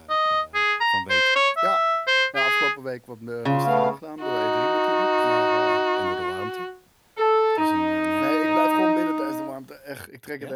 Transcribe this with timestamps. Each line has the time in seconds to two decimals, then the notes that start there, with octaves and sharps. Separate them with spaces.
0.10 D#5
0.55 G#4
0.81 A#5
1.10 C5
1.36 C#5
1.57 E5
2.07 C5
2.36 G#4
3.45 C#3 F4
3.65 A3 B3 F5
4.22 D#4 F#4
7.17 A4
7.58 D#4